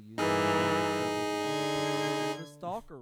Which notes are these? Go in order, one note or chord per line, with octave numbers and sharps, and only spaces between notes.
G2 E3 A#3 D#4 G#4
D3 G#6